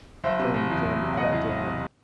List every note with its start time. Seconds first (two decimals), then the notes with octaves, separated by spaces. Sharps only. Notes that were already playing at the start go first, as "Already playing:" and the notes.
0.24 F#1 C5 E5
0.39 C3
0.54 F#1
0.70 E2
0.86 F#1
1.01 C3
1.17 F#1 D#5 F#5
1.32 E2
1.49 F#1
1.64 C3